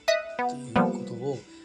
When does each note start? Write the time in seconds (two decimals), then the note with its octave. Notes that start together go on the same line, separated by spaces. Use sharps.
0.08 D#5 E5 D#6 F#6
0.39 B3
0.76 F3 G3 A#3 B3